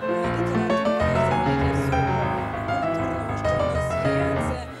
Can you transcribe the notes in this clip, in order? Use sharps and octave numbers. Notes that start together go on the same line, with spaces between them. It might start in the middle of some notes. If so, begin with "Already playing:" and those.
Already playing: A3 C5
F3
A#1
F3
A3
A3 C#5
A3 D5
F1 D#5
F#3 E5
D#2 G#5
C#3
F1
C#3
F1 G5
F#3
G#1
G#1
G#1
G#1 F5
E3 E5
G#1
G#1
G#1
F1 D#5
F1 D5
F1 D#5
F1 E5
C#3 D#5
F1
D#2